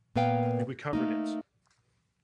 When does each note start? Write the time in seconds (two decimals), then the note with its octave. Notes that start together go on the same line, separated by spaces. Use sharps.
0.16 A#2 A#3 B3 B4 F5 G5
0.93 A3 A#3 D#4